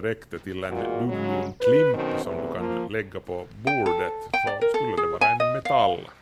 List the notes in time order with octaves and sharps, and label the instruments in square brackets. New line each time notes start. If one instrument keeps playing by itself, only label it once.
[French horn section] E2 A#2 G#3 A#3 F4 F#4
C#3 F#3 G#3
B4
B2 D#3 F#3 C4 C#4
E2 C3 A3 B3
F3 A#3 F4
[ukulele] G5
A4
G5
D5
A#4
A4
G#4
G#5
D#5
F5